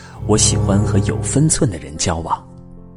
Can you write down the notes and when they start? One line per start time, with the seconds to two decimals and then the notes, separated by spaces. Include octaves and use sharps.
0.17 C2 G#2